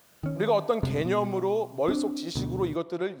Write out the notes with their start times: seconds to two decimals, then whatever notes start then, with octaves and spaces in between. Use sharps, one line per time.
0.23 D#3 C#4
0.83 C2 F#2 C3 G#3
1.04 B2
1.88 C4 D4
2.35 D2 B2